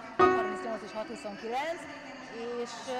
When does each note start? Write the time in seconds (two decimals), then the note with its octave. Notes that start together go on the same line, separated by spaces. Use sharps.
0.19 F#4 D#6